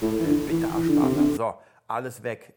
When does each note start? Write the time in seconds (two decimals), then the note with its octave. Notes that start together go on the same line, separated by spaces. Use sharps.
0.02 A2
0.20 E3
0.26 D3
0.51 E3
0.75 E3
0.88 D3
1.02 C3
1.15 D3